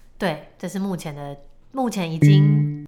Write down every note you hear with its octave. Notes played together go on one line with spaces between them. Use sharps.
D3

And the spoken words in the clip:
对，这是目前的，目前已经